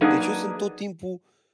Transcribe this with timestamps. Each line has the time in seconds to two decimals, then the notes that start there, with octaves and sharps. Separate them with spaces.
0.01 F#3 A#3 D4 D#4 G#4 B4